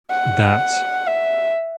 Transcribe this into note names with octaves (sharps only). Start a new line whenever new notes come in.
F#5
E5